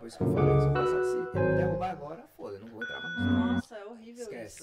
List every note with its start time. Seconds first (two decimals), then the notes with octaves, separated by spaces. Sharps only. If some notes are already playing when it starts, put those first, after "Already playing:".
0.21 F#2 A#2 D3
0.36 C#2 D3 G#3 G#4 F#5 D6
0.75 F#4 B4 E6 F#6
1.34 G#1 F#3 C5 G#5
2.82 F#6
3.14 F#2 A#3 B3